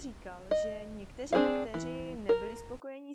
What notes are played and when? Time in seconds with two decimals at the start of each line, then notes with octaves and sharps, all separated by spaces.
0.51 D#5
1.32 C4 D4 G#4 C5 F5
1.74 E3
2.29 A#4